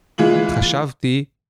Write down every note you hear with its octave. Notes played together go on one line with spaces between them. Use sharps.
E3 G#3 F4 F#7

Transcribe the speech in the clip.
חשבתי